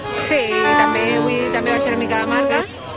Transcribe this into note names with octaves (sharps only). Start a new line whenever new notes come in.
G#4
F#4
D4
A#2
D3
F2
C#4
G2
C#4
A#3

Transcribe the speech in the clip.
Sí, i també vull també baixar una mica de marca,